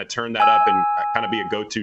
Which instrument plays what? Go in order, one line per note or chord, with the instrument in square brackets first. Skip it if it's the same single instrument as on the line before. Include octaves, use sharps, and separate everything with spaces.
[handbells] G#5 E6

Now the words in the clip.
of turn that up and kind of be a go-to